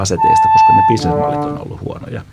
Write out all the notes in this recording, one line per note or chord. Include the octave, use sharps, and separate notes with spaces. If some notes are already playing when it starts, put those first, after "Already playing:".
A5
D3